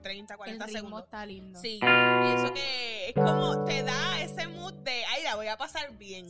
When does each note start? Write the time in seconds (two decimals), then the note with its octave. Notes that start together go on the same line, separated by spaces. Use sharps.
1.82 B2 F4
3.16 D3 G3 A4 B4 C#5 F#5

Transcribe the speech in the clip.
30, El 40 ritmo segundos. está lindo. Sí, pienso que es como te da ese mood de, ay, la voy a pasar bien.